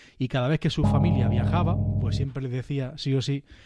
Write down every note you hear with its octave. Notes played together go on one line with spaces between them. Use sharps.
A1 G2 C#3 G#3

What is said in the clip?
y cada vez que su familia viajaba, pues siempre le decía, sí o sí,